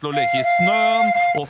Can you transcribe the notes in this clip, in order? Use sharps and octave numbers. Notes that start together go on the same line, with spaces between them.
F5
E5
F5